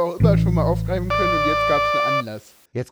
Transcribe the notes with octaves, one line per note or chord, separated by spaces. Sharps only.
A1 E3
D5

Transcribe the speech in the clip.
auch immer schon mal aufgreifen können und jetzt gab's einen Anlass. Jetzt